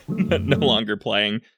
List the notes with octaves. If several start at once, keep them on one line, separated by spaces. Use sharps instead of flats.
D3 F#3 A3
F#2
D3 F#3 A3